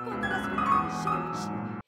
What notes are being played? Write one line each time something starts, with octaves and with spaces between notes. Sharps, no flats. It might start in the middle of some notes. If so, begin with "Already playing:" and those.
Already playing: B2 E6
C#2
G#6
F#2 F#6
E6
G#1
D#6
C#6
E2 D#6
E1
D#6
F#3 E6
G#2
A#2